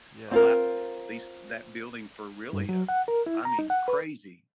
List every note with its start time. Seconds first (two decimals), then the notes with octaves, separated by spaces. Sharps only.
0.31 C4 F4 A#4
2.53 G2
2.69 F#3
2.89 F#5
3.08 A#4
3.26 E4
3.45 A#5
3.59 D#4
3.70 F#5
3.88 B4